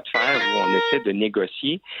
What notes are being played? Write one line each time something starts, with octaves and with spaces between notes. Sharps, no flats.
B4
C#5
F5
F4
A#4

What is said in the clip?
de fer où on essaie de négocier,